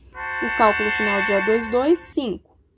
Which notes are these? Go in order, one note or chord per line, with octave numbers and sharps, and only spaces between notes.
F#4 C5 A5